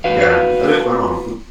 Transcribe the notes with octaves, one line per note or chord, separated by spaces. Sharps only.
F#4 B4 F5